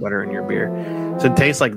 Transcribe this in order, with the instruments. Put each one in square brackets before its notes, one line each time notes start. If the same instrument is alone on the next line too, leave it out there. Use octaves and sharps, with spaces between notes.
[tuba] F#3 [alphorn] B3
[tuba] F3 [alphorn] A3
[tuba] E3 [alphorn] G#3
[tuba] F3 [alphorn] C4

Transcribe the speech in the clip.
butter in your beer. So it tastes like